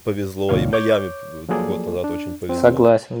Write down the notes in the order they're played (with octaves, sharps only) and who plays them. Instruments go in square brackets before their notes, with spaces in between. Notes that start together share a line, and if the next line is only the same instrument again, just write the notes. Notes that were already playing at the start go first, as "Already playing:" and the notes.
[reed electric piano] C#2 A#2 D#3 C#5 D5 F5
C#5 D6 G6
F3 F#3 A#3 G#4 A4 D5
D4
C4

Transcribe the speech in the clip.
повезло, и Майами год назад очень повезло. Согласен,